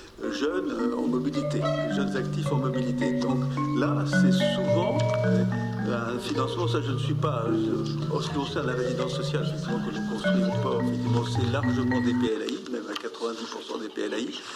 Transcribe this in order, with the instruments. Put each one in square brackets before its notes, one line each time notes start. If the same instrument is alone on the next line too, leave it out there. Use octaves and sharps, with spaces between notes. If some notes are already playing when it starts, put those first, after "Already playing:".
[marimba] D4 C5
D4
B3
D#3
D3 C#5
D5
C#5
D4
G3
D3
C#3 C#5
B3 C5
B3 C#5
C#3
D4
C#3
F#3 C#5
A#3 D5
A#2 D5
D#5
A#2 D#5
D#5
F#3 A4
A#3
G#3
A#2
A#2 A#4
A#2
D3
F3
A3 E4
D3
E3
F2
G#4
C#3 A4
B4
E3 C5
C#5
D3
F3
G#3
G#3
F#3 D5
A#2
B3
A#2
G2
B3
B3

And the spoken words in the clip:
euh, jeunes euh, en mobilité, des jeunes actifs en mobilité. Donc là, c'est souvent un financement, ça je ne suis pas, en ce qui concerne la résidence sociale, effectivement, que nous construisons pas, effectivement, c'est largement des PLAI, même à 90% des PLAI.